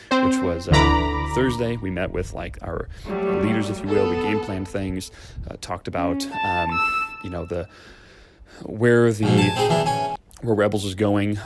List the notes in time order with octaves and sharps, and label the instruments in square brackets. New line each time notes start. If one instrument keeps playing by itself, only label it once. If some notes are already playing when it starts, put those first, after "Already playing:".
[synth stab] C4 C5
D2 D3 E3 A#5 B5 D6
[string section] F#3 G3 A3
B3 A4
[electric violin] C#4
A5
E6
[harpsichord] A#1 G#2 B2
G#5 A5
C4 D#4 G#4
E2 E3 D4
C#4 G#5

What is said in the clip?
which was uh, Thursday, we met with like our leaders, if you will. We game planned things, uh, talked about, um, you know, the where the where Rebels is going.